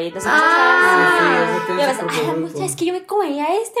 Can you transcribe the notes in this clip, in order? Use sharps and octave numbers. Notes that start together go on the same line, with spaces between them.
A4 B4